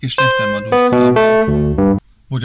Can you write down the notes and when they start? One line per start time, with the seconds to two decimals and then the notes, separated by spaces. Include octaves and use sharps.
0.18 C5
0.72 B3
0.92 B2
1.16 A3
1.48 D2
1.78 G2